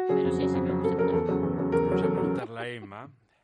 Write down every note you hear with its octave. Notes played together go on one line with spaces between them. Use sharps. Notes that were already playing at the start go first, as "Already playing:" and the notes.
Already playing: F#4
C#3 F#3 G#4
F2
C#3 F#3
F2
C#3 F#3
F2 A4
C#3 F#3 A#4
E2 A4
C#3 F#3
E2
C#3 F#3
E2 A#4
C#3 F#3
E2 A4
C#3 F#3